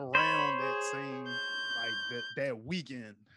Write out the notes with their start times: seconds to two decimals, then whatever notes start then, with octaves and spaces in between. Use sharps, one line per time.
0.15 C5 C#5 B5
0.60 G#4
1.28 G6